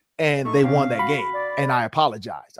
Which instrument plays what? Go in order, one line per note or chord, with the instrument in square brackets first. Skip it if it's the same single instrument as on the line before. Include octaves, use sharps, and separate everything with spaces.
[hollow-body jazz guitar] A3 D#4 [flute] C#6
[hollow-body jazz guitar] C3 C#4 D4 [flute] F5
[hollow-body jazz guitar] F#4 [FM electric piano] B5
[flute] D5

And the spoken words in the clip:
and they won that game and I apologize.